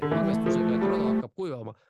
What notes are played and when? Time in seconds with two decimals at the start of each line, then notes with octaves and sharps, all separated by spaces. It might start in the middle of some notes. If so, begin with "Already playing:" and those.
0.02 D3
0.11 E3 A3
0.23 G3
0.34 A3
0.46 F3
0.81 G3